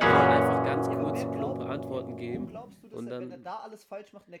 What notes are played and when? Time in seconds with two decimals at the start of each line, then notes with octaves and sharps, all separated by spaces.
0.01 F#2 A#2 E3 C#4 G#4 F#5